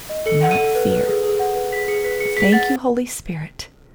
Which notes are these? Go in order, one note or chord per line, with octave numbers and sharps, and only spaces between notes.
D#5
A4 C#7
F#5
D#7
A4
B4
B4
G#4
G#4
F#5
B4
G#4 B6
G#4 C#7
B4 B6
G#4 C#7
G#4 B6
F#5 A6